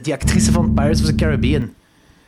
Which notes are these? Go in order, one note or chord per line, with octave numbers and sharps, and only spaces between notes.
D1 C#2 G2 A3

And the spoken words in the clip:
Die actrice van Pirates of the Caribbean.